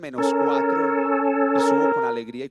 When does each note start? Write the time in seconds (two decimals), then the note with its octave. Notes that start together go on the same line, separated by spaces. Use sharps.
0.18 C#4 A4 A#4
1.58 A#4